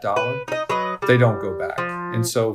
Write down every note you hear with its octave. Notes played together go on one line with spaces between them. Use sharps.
B4
D#4 D#5
F#3 B4 D#5
G3
F3